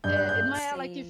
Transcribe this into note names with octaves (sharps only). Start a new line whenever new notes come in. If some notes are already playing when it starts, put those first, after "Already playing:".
G2 G6
F#6
G6